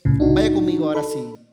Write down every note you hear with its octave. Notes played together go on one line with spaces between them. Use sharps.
C2 A2 C#3
D4 D#4 F#4
A4 B5